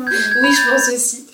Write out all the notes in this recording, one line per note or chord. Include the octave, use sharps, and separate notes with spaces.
G6 G#6
G#6
B5
G6 A6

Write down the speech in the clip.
Hein. Oui, je pense aussi.